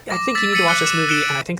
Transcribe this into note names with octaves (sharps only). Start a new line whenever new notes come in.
D6 A#6
E6 A6 B6
E6 A6 B6 C#7 D#7 F#7
F#6 B6 C#7 G7
E7
F#6 A6 C#7 D7 E7 G7